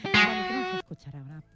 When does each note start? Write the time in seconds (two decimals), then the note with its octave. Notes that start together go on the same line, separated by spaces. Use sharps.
0.06 G4
0.14 G#3 F#4